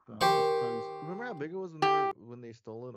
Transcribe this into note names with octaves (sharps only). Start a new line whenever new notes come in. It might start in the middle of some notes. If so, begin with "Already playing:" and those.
D#3 G4 C5 C#6
E4 G4